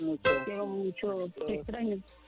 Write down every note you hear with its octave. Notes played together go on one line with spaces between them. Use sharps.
C5 E5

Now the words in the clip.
mucho. Quiero mucho. Te extraño.